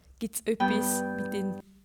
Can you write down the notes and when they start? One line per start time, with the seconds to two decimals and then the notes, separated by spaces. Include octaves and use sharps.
0.60 G2 B3 G5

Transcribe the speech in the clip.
Gibt es etwas, mit dem